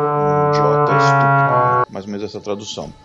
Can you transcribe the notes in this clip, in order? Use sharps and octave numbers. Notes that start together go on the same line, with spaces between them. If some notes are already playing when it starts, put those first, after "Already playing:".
Already playing: D3
C#3
B2